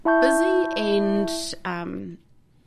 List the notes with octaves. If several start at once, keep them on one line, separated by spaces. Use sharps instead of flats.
E4 E5 A5 C#6 G6